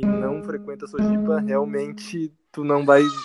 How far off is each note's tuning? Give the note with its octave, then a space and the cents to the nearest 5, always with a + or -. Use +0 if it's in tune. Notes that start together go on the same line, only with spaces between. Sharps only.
G#3 -20
G#3 +20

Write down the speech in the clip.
e não frequenta a Sojipa, realmente tu não vai,